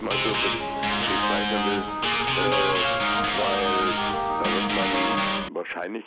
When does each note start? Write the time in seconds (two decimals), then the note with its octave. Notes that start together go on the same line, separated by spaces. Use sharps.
0.10 C3 G#3
0.27 G#3
0.34 A#2
0.43 G#3
0.59 C#4
0.74 G#3
0.83 G#2
0.91 F4
1.01 A#2
1.06 G#2 D#4
1.22 C5
1.40 C5
1.56 D#4
1.71 G#4
1.87 D#4
2.03 A#2 G#4
2.19 G#4
2.27 C3
2.36 G#4
2.52 C3 C#5
2.68 C#5
2.75 A#2
2.85 F5
3.00 G#2 D#4
3.17 A#3
3.24 G#2
3.33 A#3
3.48 D#4
3.64 D#4
3.81 A#4
3.97 G4
4.12 A#3
4.28 D#4
4.45 G#2 A#3
4.61 A#3
4.70 G#2
4.77 G2 A#3
4.93 G#2 C#5
5.10 D#4
5.17 G2
5.25 D#4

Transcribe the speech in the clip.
mal so bezeichnen will, äh, weil da wird man wahrscheinlich